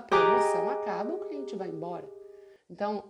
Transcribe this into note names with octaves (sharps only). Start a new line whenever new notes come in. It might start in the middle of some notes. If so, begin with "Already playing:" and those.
G4 G#4 D#5 A#5 D6 F#6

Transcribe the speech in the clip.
promoção acaba, o cliente vai embora. Então,